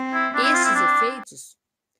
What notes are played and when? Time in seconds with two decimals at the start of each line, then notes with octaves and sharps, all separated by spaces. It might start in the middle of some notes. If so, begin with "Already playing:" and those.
Already playing: C4
0.14 E4
0.34 C4 D4
0.44 E4
0.54 F4
0.64 E4
0.75 D4